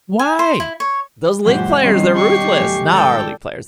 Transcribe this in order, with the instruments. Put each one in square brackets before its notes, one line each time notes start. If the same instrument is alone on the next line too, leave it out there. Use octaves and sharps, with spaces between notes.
[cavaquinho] G#5
C5
E4
C#5
[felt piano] F#2 A#2 [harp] E3 G#3 [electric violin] G4 C5 [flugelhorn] F#5
[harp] B2 D#3 G3 [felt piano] C4 C#4 C6 [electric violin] C7
[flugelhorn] G4 [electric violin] C#6 C7
[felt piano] F#2 A3 [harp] G#5
[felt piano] G#1 [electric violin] A4 G5 [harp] D5